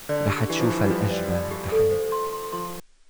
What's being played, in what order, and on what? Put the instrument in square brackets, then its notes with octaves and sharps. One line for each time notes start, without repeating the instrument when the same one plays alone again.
[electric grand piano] D3 [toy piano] D5
[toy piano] G4
[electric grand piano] E3 [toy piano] G4
[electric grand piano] F3
[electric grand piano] E3 [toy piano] G4
[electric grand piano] G3
[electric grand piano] F3 [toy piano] B4
[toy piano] D5
D5
G4
A4
C5
C6
C6
[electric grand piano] F3 [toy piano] C6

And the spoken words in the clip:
رح تشوفها الأجمل بحياتك.